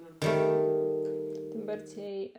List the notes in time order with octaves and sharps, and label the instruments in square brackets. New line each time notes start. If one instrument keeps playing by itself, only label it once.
[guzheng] D#3 G3 A3